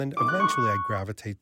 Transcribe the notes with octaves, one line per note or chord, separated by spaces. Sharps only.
D6
F#6
C#6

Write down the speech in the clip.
then eventually I gravitate